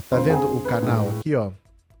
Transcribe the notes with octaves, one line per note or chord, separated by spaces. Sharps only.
F2 D3 F3 G#3 C5
G#4
B4
A2 F3 G#3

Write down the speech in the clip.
Tá vendo o canal aqui, ó?